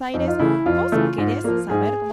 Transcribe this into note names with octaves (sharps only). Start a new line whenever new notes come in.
F2 D#4
F4
C#3 E3 A3 E4
F2 F4
C#3 E3 A3
G#2
F3 A#3
G#2 G#4